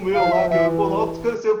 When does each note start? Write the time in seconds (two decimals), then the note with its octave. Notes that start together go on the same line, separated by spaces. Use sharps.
0.14 F3 F5
0.32 E5
0.50 E3 E5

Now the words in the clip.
meu lá, que é o Econópolis cresceu,